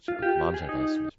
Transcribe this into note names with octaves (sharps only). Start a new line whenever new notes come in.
F4
G4
G#4
D#4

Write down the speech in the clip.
지금 그 마음 잘 받았습니다.